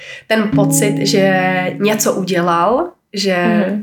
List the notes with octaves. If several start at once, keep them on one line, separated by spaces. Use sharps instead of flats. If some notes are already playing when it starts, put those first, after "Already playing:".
D#3 C#4